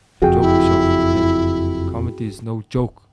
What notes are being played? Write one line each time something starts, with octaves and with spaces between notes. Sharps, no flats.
F#1 F2 F#4 G#4 G5
E4